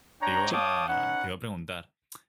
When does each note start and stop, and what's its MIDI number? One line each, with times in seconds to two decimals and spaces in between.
0.21 0.46 62
0.21 0.46 73
0.21 0.46 79
0.21 0.46 82
0.52 0.86 73
0.52 0.86 77
0.52 0.86 79
0.52 0.86 81
0.52 0.86 86
0.52 0.86 87
0.88 1.26 61
0.88 1.26 63
0.88 1.26 71
0.88 1.26 78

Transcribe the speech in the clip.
te iba, Sí. a, te iba a preguntar.